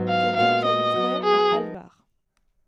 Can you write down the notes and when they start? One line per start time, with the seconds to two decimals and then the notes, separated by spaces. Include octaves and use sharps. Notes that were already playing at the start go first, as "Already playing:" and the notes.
Already playing: G#2 F#3 B3 F4
0.08 F5
0.37 A#2 G#3 B3 F#4 F5
0.65 D#5
0.94 F#3 B3 F#4
1.23 G#4
1.51 F3 B3 D#4 A#4